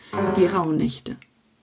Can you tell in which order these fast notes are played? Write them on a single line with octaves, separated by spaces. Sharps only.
G#2 G3 F#3 E2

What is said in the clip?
die Rauhnächte.